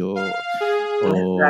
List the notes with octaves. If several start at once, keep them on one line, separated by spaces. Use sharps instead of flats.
F5
G#4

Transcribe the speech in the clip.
O,